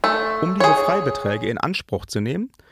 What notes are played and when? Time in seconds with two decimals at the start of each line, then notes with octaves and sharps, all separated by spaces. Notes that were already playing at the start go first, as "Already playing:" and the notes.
0.04 A3
0.60 G#4 C#5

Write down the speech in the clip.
Um diese Freibeträge in Anspruch zu nehmen,